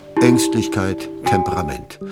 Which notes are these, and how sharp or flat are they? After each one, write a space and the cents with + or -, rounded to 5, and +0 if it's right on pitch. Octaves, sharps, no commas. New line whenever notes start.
E4 -10 G4 +0 A5 -20
F#4 -20 G#5 -40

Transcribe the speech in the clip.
Ängstlichkeit, Temperament.